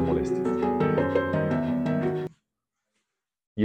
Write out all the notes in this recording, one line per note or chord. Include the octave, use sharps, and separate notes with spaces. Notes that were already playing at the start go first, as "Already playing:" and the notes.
Already playing: C3 E3 G#4
F#3
F#3
E2 A4
E2 G#4
D#3 A4
F#2 C5
F#2 C5
D#3 D#5
E2 E5
E2
D#3 E5
F#4